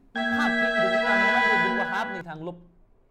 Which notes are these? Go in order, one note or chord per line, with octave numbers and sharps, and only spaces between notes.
A#3 E5 G5 G#6
B4